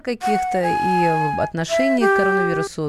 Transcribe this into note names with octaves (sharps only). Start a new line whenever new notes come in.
F#5
G#5
E5
G4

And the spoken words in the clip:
каких-то и отношений к коронавирусу,